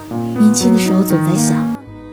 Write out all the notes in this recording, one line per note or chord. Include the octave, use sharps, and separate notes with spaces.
A#2
B3
F#3
D#4
D#3
A#3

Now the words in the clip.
年轻的时候总在想，